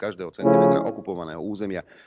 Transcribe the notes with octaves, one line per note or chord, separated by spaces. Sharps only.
C#3 F3 A3 C#4 E4